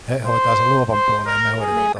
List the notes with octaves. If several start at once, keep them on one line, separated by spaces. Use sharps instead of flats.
C5
C5
A#4
G#4